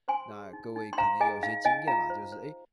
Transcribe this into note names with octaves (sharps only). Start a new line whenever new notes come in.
C5 G#5 C6
G#4
D#4
D#4
C6
C5 F5 A#5
G#4 D#5 G#5
D#4 F5
D#4 D#5 G#5
F4 F5 A#5
C5
C5